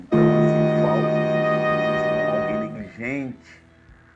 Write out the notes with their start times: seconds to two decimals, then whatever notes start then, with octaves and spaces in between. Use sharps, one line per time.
0.12 G2 D#3 A3 F4 F#4 D#5